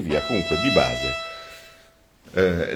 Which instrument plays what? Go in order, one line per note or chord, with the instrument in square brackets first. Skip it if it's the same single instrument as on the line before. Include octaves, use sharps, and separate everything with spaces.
[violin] E5 E6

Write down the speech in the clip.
via, comunque di base eh,